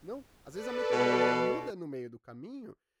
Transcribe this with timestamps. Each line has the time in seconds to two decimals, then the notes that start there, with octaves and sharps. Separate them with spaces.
0.51 A4 B4 D5
0.92 B2